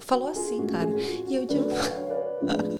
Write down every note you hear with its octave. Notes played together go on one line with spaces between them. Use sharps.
F#4
F4 G#4
A2 G#3 C#4 F#4
F4 G#4
F4
F#4
F#4
D3 F#3 A3 D4 B4 D5
F#5
C#5 F5
B4 D5
A2 F3 G#3 D4 F4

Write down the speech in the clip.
Falou assim, cara. E eu tipo